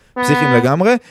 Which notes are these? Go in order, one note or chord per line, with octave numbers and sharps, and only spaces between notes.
B3